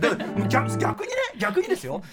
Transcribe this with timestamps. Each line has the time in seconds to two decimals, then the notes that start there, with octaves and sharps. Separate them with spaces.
0.02 A3
0.20 A3
0.28 D4 G4
0.36 A2
0.53 A3 E4 A4
0.69 A3